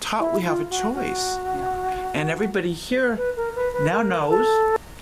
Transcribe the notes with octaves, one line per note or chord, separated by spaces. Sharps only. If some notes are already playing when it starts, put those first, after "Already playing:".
E4
F4
F#4
F#4
B4
A#4
B4
B4
A#4
A4